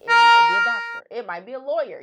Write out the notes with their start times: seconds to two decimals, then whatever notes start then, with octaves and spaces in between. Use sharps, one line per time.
0.09 A#4